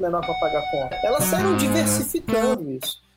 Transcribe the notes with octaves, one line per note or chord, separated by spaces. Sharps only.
F#5
F#5
F#3
G#2
A3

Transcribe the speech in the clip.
menor que vai pagar conta. Elas saíram diversificando isso.